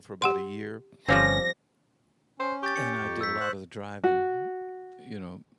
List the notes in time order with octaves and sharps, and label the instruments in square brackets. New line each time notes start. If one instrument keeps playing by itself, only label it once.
[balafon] G4 F#5 C6
[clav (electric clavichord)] G1 C#4 F5 [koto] F3 G3 C4 [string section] A#6
[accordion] C#4 [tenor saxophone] C5
[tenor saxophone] G4 [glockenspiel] C#6 A6
[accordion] C#4 [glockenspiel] C#7
[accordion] F2
[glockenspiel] E6 G6 B6
[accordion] C5 F#6
[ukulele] F#4